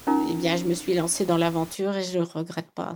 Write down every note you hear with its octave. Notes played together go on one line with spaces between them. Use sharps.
C#4 D#4 F4 A#4 A#5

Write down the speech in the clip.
Eh bien, je me suis lancée dans l'aventure et je ne regrette pas.